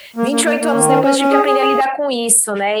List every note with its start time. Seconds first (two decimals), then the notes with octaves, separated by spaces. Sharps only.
0.16 A#3
0.31 A#3
0.45 A#3
0.60 A#3
0.74 D#3
0.88 C#4
1.02 C#4
1.18 C#4
1.32 G#4
1.46 G#4
1.61 G#4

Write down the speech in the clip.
28 anos depois tive que aprender a lidar com isso, né?